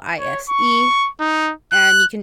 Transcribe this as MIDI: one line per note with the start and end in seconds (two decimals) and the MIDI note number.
0.20 0.41 73
0.49 1.09 85
1.20 1.52 63
1.72 2.04 90